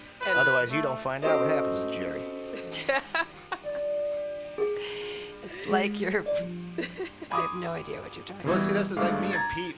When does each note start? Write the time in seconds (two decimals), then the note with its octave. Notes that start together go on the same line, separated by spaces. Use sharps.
0.21 B4
0.70 A3
1.22 C#4 F#4 A4 C5 D#5
3.63 D5
4.58 G#4
5.69 G#3
6.26 D5
6.41 F3
7.31 G#5 B5 C6 D6 D#6
8.46 B2 E3 G3
8.97 G1 G2 G#3 A3 F5 D6
9.31 A#5 G#6 A6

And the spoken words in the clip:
And the- Otherwise, you don't find out what happens to Jerry. it's like you're. I have no idea what you're talking. Well, about. see, that's like me and Pete.